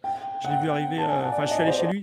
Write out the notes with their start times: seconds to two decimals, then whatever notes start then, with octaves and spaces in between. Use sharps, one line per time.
0.04 G5
0.45 F#5
0.50 G5
0.98 A5
1.09 G#5
1.20 F#5
1.32 D5
1.44 D5
1.51 D#5
1.59 D5
1.67 C5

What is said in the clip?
je l'ai vu arriver. Enfin, je suis allé chez lui.